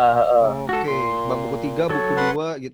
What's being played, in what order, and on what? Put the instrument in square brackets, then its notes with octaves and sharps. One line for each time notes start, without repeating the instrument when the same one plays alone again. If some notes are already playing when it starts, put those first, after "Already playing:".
[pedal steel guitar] F#4 A4
[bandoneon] A#2 [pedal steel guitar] C6
[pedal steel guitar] F#3 A4 C#5
[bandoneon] B4 F#5 C6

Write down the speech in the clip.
eh. Oke, Bang buku tiga, buku dua, gitu.